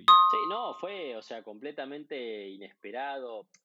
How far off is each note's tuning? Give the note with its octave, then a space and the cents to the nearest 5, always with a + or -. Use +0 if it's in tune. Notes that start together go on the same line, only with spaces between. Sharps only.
C6 +30 D#6 +0